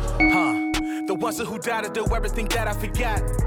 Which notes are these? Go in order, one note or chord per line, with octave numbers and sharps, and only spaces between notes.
D#4 F#5 C#7